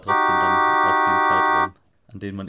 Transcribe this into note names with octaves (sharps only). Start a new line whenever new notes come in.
D#4 F#4 G4 D6